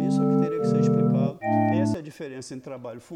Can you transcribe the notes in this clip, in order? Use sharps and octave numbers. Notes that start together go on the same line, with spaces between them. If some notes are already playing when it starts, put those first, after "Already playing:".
Already playing: D3 G3 C4
A4
C3 D#3 G3 A#3
A2 A3 D4 D#5 G5